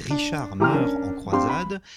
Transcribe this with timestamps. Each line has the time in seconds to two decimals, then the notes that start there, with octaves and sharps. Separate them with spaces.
0.11 D4
0.60 E3 G4 A#5 C6 F6
0.72 C#4 D4 A#4
1.32 C4 D4 G4 F5 C6
1.49 B5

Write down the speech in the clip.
Richard meurt en croisade,